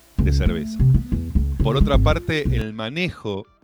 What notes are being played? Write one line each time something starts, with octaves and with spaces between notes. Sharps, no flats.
C#2
A3
C3
B3
E2
C#2
C#3
G#3
G#1
F4
B1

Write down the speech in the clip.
cerveza. Por otra parte, el manejo